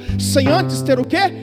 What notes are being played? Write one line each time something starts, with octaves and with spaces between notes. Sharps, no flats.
G2
C3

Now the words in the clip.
sem antes ter o quê?